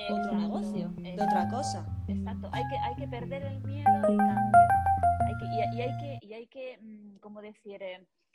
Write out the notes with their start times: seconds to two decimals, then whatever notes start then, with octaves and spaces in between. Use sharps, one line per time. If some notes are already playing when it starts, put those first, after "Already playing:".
Already playing: F5
0.09 G#3
0.32 G#3
0.54 G#3
0.76 F3
0.98 F3
1.21 G#3 G5
1.28 G#5
1.36 G5
1.43 G#2
1.64 G#2
1.87 F2
2.09 G3
2.32 F2
2.53 C3 G#5
2.75 F2
2.98 C3
3.20 F3
3.42 G#2
3.64 G#2
3.86 G#3 G5
4.03 D#5
4.08 G#3
4.19 G5
4.31 A#2
4.37 G5
4.54 F2 F5
4.70 G5
4.75 F2
4.86 G5
4.98 F2
5.03 F5
5.20 A#2 F5
5.42 A#2
5.64 A#2
5.87 A#2